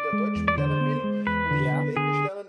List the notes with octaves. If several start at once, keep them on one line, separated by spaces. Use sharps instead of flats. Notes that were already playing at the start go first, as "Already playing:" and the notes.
Already playing: D5
G#3
E2
D5
D3 C5
B3
G#3
E2 B4
D3
B3
D3 G#4